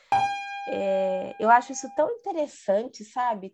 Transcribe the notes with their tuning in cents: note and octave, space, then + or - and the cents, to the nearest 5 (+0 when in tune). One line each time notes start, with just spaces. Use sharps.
G5 +35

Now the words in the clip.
É, eu acho isso tão interessante, sabe?